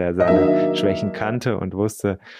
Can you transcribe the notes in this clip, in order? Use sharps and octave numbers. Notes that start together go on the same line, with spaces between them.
D#5
D#3 F#3 A#3 D4 E5